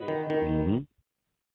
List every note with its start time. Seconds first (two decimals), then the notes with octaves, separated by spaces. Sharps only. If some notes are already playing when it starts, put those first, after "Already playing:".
Already playing: B4 D#5 F#5 B5
0.08 D#3
0.30 D#3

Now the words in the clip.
history. Mhm.